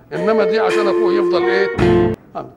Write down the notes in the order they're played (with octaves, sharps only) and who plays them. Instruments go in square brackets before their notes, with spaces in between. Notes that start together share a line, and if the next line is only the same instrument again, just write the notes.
[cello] A4 [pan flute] D#5
[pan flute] F4
[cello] F#4 A#4
[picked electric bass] B1 F3 [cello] G2 A3 [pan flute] F4